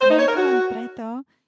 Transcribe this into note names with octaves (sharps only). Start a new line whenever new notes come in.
C5
D#4
C#5
A#4
F#4